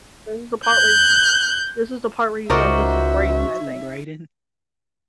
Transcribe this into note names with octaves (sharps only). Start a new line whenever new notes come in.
F#6 G6
C#2 D#4 F#4 A#4 C5 D5 E5